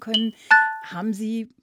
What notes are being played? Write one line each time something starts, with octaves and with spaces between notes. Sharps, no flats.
F#7 G7
A5 F#6 A6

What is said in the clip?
können. Haben Sie